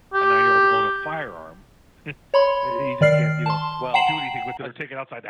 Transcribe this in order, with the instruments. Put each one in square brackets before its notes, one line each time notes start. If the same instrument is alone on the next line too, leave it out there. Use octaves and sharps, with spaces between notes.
[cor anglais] G4
[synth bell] C#5 B5 C6
D#3 D5 F6 C7
A5 C6
F#5 G5 A#5 C7 E7 F#7